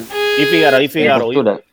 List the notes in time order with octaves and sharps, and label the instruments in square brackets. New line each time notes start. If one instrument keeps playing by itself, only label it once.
[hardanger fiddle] G#4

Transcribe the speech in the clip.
y Figaro, y Figaro.